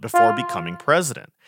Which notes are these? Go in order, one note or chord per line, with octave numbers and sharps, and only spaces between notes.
F4